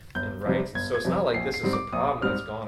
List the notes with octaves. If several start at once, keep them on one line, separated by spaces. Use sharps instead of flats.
G1 G6
F2 C3 G3
G1 G#6
G#6
F2 C3 G3
A#1 C7
C7
G#2 G3 C4
D6
A#1 D#6
G#2 G3 C4 F6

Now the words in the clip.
and rights. And so it's not like this is a problem that's gone